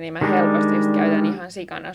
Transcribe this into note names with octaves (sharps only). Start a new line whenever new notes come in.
D#3 G3 G#3 D4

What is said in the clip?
niin mä helposti just käytän ihan sikana